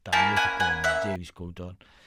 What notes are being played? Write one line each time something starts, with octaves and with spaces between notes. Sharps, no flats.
A#3 C#4 E4 G5 A5
F#5 G#5
F#5 G#5
E5 F#5